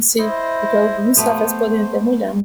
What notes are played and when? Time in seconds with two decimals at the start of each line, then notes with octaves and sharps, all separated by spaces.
0.18 E4 C5 D#5
1.17 A3 B3 C5